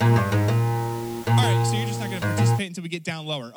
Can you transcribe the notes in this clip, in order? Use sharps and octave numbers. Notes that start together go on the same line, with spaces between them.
A#2
G2
G#2
A#2
A#2
A#2
G#2
A#2